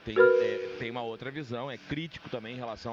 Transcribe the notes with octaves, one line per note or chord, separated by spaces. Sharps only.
F#4 A#4 B4 B5 F6